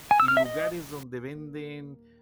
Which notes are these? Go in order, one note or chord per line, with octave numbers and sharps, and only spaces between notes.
G#5
E6
F6
E5
D#5